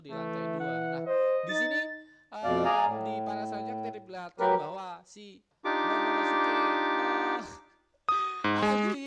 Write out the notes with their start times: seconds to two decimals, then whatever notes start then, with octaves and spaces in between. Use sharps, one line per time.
0.11 E3 A3
0.60 F#5
1.07 C5 D#5
1.49 D#4 A6
2.44 F2 B2 D5 F5
2.65 G#4 D5 F5 G#5 A#5
2.85 A2
4.39 F#3 G4 A#4 B4
5.65 D4 D#4 F4 G4 D6
8.09 D#6
8.44 G#2
8.62 G#3